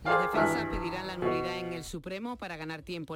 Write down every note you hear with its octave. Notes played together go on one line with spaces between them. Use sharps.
G#4 A#4 C5 D5 F5 G5
G#1 G2 E3 E5 F6 F#6
B2